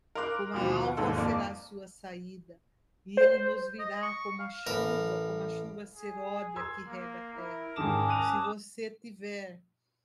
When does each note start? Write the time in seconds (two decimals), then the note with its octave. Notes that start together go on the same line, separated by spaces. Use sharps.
0.15 A#4 F5 C6 D6 F#6
0.54 D#2 B2 F3
0.97 G#1 D#2 G#2 A4 C6
1.17 F2 A#3 D5 A5 D6
3.17 C5
3.80 D#5
4.03 C#6
4.39 F5
4.67 A1 A#4 B4
5.94 G#4
6.56 C6 E6 G#6
6.87 A#3
7.34 E4 A#4
7.76 G#2 D#3 C#4 A5 D6 D#6 E7
8.09 F#6 D#7 F7